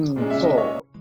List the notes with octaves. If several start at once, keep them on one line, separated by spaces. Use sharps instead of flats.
A#2 G#3 C#4
E5
D#5
C#5